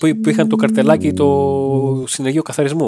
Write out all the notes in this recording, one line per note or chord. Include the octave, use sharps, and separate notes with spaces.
A3
F#2
C3